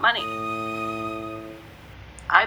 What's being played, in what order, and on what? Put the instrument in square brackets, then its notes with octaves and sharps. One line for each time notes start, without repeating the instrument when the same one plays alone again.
[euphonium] A2 [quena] D#6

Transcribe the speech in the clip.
money? I